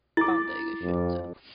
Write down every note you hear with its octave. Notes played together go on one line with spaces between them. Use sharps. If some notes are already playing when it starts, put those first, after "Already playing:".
E4 D6 A6
F2